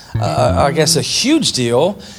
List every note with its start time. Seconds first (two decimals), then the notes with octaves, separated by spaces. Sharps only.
0.15 A2
0.26 D#3
0.37 A#2
0.49 F2
0.60 E3